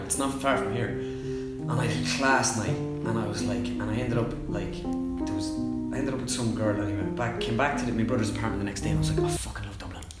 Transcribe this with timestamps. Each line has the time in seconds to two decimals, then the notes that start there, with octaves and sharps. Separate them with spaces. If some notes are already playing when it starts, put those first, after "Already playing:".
Already playing: G3
0.14 C4
0.51 G3
0.87 C3
1.23 C3
1.59 D#3
1.95 B3
2.31 F4
2.67 D3
3.04 F3
3.39 B3
3.76 D#4
4.12 D3
4.48 F3
4.84 C4
5.20 D#4
5.57 B2
5.92 G3
6.29 B3
6.65 D#4
7.01 F3
7.37 G#3
7.73 B3
8.09 D4
8.45 C3
8.82 D#3
9.18 F4